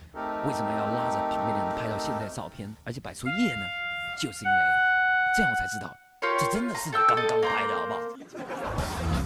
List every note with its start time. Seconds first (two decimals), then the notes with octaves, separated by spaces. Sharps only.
0.15 A3 C4 D#4 G4 A4 A#4
3.26 F5
4.44 F#5
6.22 F4 G4 A#4 C#5
6.55 F4
6.75 A#5
6.92 A4 G5 E6
7.17 A4 D#5
7.43 A#3 C5 A#5